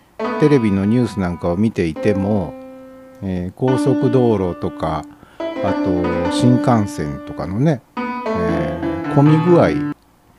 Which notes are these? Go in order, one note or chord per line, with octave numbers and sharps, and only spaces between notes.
A3
B3
C4
D4
E4
C4
D4
C4
B3
C4
D4
B3
A3
E3
F3
E3
D3
B2
D3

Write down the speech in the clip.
テレビのニュースなんかを見ていても、え高速道路とかあと新幹線とかのね、え混み具合、